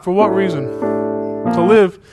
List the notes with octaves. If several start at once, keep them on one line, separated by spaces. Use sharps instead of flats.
A2 A3 D4 G4
A2 A3 D4 G4
A#2 F3 A#3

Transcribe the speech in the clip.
For what reason? To live